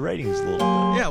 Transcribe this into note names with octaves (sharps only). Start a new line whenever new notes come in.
G4
F#3 A#3 G#4 C6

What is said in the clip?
ratings a little bit. Yeah,